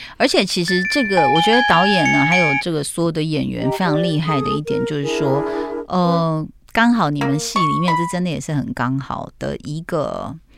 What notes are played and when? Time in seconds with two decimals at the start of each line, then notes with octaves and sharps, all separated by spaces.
0.68 A6
0.85 D7
1.17 G#5
1.36 G7
1.53 G#6
1.73 F7
2.05 C#7
2.32 D7
3.60 G4 D#5 G5 A#5
3.84 G4 D5
4.26 G#4 A4 D#6
4.65 A#4
5.01 D4 E4 G#4 A#4
6.03 C#4 B4 B5
7.21 A#3
7.56 C#6
7.88 B5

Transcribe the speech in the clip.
而且其实这个，我觉得导演呢，还有这个所有的演员非常厉害的一点，就是说，呃。刚好你们戏里面，这真的也是很刚好的一个